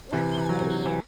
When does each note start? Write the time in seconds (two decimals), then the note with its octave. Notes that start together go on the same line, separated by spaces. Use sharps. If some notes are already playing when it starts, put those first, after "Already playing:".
0.12 C3 E3
0.37 E3
0.49 F#3
0.61 C3
0.85 E3